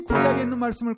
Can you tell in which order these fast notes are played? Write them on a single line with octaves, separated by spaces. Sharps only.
A#3 C#3 F#2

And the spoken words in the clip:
구약에 있는 말씀을